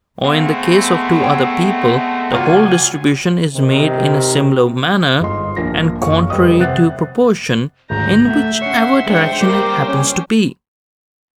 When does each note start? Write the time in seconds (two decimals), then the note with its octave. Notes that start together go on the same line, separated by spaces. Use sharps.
0.24 G#3 A3 B3 C4 F5
1.20 C#5 G5
2.32 C#2 F4 F#4 D5 G#5
3.54 C3 D#3
5.20 G1 G#2 G#3 F4 D#5 C6
5.56 A#1 G2 A#3 F4 A#6
6.02 F#1 F4 F5 C#6
6.30 F1 G3 B4 D#5 D#6
6.59 C3 C5 F#5 F#6 A6
7.90 G#1 D2 G#2 A#5 G6
8.28 A3 E5 F#5
8.62 C#4 C#5 F#5 C6 C#7
9.06 G#3 D4 C5 G5
9.41 G3 A#3 D6
9.85 C#4